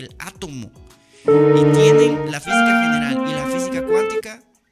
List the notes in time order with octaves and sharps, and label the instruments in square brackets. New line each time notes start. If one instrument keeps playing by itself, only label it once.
[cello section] D3 D#4 A#4 [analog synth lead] A4
[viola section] A#3 F5 G5
C4
A4